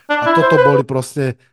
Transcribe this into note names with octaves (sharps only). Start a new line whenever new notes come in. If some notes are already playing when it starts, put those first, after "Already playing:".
D4
E4
C5
B4